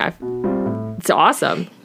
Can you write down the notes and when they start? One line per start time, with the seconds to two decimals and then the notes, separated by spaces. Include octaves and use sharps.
0.22 B2
0.44 G3 C4 F4
0.65 A2